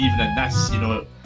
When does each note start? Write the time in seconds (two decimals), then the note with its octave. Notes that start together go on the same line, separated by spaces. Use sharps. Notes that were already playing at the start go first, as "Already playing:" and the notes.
0.02 F#2 D#3 G#5
0.17 C#2 D#3
0.37 F2 C3
0.53 G#2 E3 B3
0.69 D#1 G2 G3 B3 D#4
0.87 E4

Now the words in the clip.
Even in this, you know,